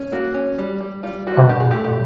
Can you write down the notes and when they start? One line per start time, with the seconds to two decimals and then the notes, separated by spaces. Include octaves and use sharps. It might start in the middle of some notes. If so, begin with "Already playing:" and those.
Already playing: C#4
0.12 A#3 F#4
0.34 C#4
0.58 G3
0.80 G3
1.03 G3 F4
1.27 G3 F#4
1.49 D4 G4
1.60 G#4
1.71 A3 G4
1.84 G4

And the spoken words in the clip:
A,